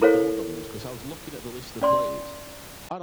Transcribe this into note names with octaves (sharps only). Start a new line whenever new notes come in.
E4 A4 A#4 C5 C#5 F5
C#4 D5 C6